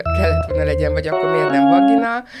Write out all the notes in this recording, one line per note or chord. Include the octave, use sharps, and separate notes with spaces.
E2 E5 E6
D#2 C5
F#4 C#5 E5 F#5 A#5 C#6
C#4 F5 G#5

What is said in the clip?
kellett volna legyen, vagy akkor miért nem vagina,